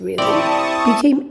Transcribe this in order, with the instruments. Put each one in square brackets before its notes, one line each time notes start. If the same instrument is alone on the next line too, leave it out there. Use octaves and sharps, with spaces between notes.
[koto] C4 G4 [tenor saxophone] E4 [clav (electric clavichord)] D5 [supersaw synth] A5 C#6 D#6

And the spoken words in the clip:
really, became